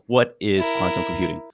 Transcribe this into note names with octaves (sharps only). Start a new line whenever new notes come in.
E4 A#4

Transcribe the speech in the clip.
What is quantum computing?